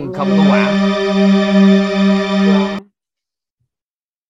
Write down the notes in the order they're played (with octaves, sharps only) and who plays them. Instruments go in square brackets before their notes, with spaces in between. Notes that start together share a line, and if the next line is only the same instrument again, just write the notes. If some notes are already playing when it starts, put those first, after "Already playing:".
[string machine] G3 D#5 D6 A6